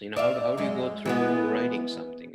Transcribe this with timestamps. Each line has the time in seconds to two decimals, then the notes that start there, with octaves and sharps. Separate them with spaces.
0.16 D5 E5 F5
0.57 F#2 G#3
1.05 E3 G#3 B3